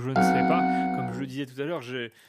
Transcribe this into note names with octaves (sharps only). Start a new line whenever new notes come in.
B1 C4 F5 F#5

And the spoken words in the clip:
Je ne sais pas. Comme je le disais tout à l'heure, je,